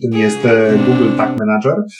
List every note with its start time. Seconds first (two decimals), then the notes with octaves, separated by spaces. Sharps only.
0.13 G#4
0.66 C3 B3 D4